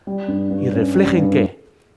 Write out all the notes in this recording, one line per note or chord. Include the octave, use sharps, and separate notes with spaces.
G3
G2
G2
C#4
G3
G2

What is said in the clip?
Y reflejen qué?